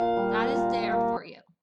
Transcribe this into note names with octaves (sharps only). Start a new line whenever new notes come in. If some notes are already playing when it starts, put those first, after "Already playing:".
Already playing: A#2 F5
G3
A#2
A#3